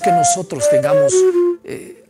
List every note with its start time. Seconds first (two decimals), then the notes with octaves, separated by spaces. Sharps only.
0.02 F5
0.60 D5
0.83 D5
0.89 C#5
1.11 F#4
1.33 F4